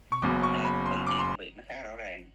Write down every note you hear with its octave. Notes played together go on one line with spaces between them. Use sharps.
C#6
F#1 F#2 C#3 F#3 B3 D6
C#6
B5
C6
D6
C6